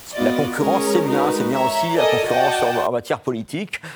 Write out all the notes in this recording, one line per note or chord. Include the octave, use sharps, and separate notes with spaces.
B3 F4 F#4 D5 D#5
G#3 C#4 G#4 A#4
G#3 D#4 F#4 A#4 B4
C#5 E5 A#5
A4 A#4 D5 D#5 G#5
F#4 D5 D#5 F#5 G5 A5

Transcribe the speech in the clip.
la concurrence, c'est bien, c'est bien aussi la concurrence en, matière politique,